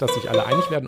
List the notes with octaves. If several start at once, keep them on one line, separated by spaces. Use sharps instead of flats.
B4
C5
C#5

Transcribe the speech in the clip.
dass sich alle einig werden,